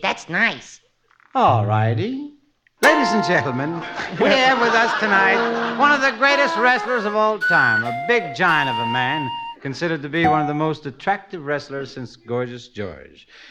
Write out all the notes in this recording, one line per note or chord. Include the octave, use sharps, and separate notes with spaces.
A2
F4 A4 A#4 F5
A#2 E3
E4
G#4
C#5
F#6
F5
A#5
F#5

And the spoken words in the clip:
That's nice. All righty. Ladies and gentlemen, we have with us tonight one of the greatest wrestlers of all time, a big giant of a man, considered to be one of the most attractive wrestlers since Gorgeous George.